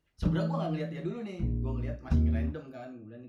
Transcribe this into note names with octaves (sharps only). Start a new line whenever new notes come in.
E3 D#4
A#1 E4
D#2 C4